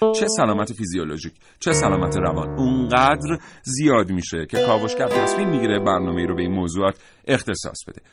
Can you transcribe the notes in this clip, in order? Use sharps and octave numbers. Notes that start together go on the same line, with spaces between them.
A3
D2 C#4 A#4 C#7
B3 B4 F5
G#3 B3 E4 F4 G4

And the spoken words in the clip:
چه سلامت فیزیولوژیک. چه سلامت روان. اونقدر زیاد میشه که کاوشگر تصمیم می‌گیره برنامه رو به این موضوعات اختصاص بده.